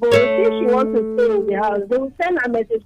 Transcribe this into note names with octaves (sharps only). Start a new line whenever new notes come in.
A3 A4 C#5